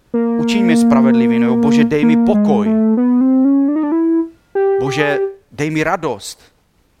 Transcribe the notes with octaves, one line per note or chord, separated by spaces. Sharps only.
A#3
A#3
G#3
A3
B3
C4
C#4
D4
D#4
D4
E4
G4
G4
G#4
G4